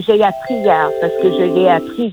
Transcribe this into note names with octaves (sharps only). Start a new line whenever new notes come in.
G5
E5
C5
A4
G4
A4
C4
D4
C4
E4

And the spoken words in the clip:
j'ai appris hier, parce que je l'ai appris